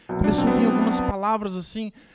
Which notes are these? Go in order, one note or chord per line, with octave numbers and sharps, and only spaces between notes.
C2 B2 F#3
D4
C2 B2 F#3 C4
B3